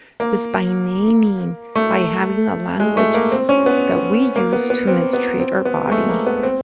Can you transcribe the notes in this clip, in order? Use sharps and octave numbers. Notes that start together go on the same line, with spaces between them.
A#3
A3
G#3
A3
A#3
C4
C#4
B3
A#3
B3
B3
C4
B3
C4
B3
G#3
A3
A#3
B3
C4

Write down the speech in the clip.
is by naming, by having the language that we use to mistreat our body.